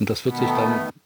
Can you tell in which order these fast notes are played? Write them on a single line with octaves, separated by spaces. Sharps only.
B2 B3 D#3 A3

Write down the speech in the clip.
Und das wird sich dann